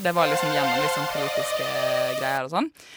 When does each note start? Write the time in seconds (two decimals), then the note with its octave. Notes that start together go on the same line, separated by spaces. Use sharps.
0.12 C5 F5 F#5 A5 C6
1.03 D5 D#5